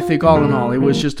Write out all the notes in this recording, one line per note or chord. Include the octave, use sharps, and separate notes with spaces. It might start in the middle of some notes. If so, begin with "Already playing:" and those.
F4
E2 F3
B2 G#3 A4 B5 D#6 F6
D#3 F#3 G#3 A#3